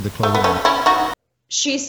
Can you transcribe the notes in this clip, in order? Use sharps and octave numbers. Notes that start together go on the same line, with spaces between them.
A3
B3
A3 C#4
C#4 E4
D#4 F#4